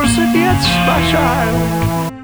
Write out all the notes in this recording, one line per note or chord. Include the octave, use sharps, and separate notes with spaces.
A#3
C#3
F3
E3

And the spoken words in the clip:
I said, Yes, my child.